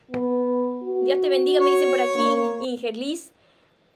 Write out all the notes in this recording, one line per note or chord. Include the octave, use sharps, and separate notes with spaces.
B3
F#4
C#5
A#3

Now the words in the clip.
Dios te bendiga, me dicen por aquí, Ingerlis.